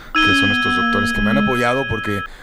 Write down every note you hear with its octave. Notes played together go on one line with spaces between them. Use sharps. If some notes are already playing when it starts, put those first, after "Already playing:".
D#4 E6 G#6 D#7 G7
C#4
B3
B3
A#3
G#3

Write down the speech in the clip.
que son estos doctores que me han apoyado porque,